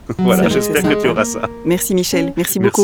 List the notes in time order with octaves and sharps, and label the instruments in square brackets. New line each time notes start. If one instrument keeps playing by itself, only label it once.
[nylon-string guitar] F#3
A#3
G#3
F#3
G#3
G#3
A#3
C#4